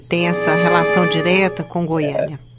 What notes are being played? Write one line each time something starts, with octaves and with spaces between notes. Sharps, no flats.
G#4 D5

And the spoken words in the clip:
Tem essa relação direta com Goiânia?